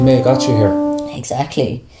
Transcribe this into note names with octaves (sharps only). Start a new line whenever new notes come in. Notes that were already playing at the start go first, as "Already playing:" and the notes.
Already playing: C4
D4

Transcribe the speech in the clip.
May got you here. Exactly.